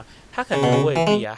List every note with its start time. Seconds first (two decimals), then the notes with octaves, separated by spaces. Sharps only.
0.53 C#3
0.63 B2
0.73 C#3
0.96 E3
1.07 G#3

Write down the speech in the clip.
嗯、他可能未必啊。